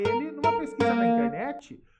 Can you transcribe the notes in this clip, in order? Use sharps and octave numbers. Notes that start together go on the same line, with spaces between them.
A#4
A#4
A#3